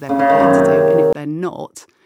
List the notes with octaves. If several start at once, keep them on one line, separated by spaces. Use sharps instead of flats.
C#3
C#3
D#3
F#2
C3